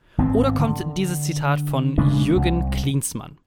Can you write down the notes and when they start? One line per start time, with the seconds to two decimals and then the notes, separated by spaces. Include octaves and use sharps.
0.18 G#1 B3 C4
0.59 D3
1.98 C#3 G#3 C#4 D4
2.36 C2